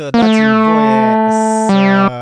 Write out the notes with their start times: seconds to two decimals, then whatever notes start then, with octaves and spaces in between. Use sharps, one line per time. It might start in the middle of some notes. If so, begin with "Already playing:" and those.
0.14 A#3
0.22 A3
1.69 G3